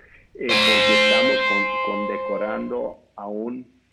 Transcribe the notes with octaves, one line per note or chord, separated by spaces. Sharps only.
C5 G#5